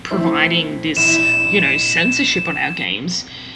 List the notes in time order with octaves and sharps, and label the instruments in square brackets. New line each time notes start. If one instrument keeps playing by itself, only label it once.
[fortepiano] A3 C4 E4
[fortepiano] A#1 E4 [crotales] E7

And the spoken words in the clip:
providing this, you know, censorship on our games,